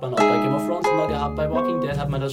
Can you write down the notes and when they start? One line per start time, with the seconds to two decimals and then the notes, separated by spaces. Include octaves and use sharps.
0.17 G#3 D#4 G#4 E5
0.84 G#4 C5 B5
1.08 D2
1.53 B3 C5 C#6
1.91 B1 D3